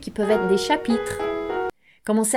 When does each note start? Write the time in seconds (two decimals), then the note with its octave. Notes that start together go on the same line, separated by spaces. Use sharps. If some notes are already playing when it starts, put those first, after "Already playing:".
0.23 G#4
0.29 F#4 A#4
0.90 G#4 B4
1.19 E4 G#4
1.49 F#4 A#4